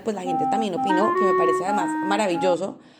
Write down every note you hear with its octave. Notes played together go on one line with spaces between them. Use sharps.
C4
C4
D#4
F4
F#4
C#4
D#4
C#4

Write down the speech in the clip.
pues la gente también opinó, que me parece además maravilloso,